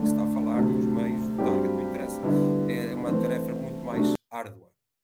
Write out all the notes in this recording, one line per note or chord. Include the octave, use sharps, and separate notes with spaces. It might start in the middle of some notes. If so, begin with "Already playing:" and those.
Already playing: D2 D3 A3 D4
D2 C3 F#3
G2 F#3 C4 G4
D3 G3 B3 E4
E3 A3 C4
C3 F#3 A3 D4